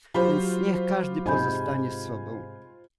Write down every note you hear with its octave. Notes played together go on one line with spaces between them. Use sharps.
F#3 F4 G4 C5 B5
G#2 C3 D#5 G#5 B5 G6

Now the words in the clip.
więc niech każdy pozostanie sobą.